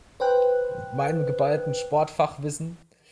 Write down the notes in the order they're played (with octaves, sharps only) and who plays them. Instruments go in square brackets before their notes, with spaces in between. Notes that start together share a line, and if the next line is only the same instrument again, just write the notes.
[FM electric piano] B4 C5 G5 F#6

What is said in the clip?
Mit meinem geballten Sportfachwissen